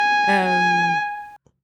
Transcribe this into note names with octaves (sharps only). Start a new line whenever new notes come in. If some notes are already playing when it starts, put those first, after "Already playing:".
Already playing: G#5
G#5